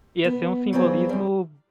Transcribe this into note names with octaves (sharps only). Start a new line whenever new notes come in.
B3
F#3 G3 B3 C4 F4 G#4
F#2 G3